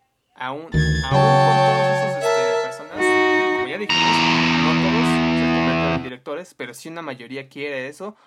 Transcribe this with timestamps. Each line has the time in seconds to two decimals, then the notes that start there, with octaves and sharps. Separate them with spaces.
0.74 D2 D#3 G#6 A6
1.11 C#3 F#3 C#5 G5 A5
2.22 A#4 E5 A5
2.95 D#4 F#4
3.90 E2 A#5